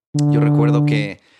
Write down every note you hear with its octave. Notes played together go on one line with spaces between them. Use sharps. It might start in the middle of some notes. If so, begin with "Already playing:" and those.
D3